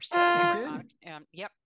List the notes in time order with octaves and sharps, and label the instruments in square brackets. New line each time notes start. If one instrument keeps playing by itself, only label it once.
[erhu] F4